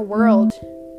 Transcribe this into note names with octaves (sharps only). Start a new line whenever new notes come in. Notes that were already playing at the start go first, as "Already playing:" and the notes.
A3